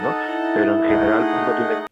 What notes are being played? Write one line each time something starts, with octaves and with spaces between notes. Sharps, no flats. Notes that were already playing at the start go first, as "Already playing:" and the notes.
Already playing: D#4 A4 D#5 F#5 A5
E4
A3 D#4 G#4 D#5 F#5